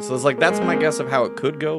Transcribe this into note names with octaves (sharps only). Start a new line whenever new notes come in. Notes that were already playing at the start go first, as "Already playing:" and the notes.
Already playing: G#3
A#3
G#3
C4
A#3